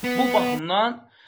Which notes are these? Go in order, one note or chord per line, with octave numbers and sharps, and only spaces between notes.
B3